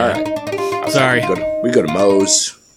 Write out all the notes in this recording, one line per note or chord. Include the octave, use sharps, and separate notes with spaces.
D#4
D#4
D4
D#4
G4
F4
F4
D#4
F4
D#4
F4
D#4
F4
F4
D#4
D#4